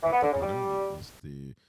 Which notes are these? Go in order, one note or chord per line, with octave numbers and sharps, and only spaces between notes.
E3
B3
D3
C#3
G3